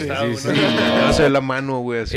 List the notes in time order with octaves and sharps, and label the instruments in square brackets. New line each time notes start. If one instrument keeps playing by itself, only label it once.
[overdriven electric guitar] A#2 [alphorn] D#4
[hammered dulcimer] D3 E3 A3 [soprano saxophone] C#5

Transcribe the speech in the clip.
Sí. Sí, sí, güey. Te vas a ver la mano, güey, así.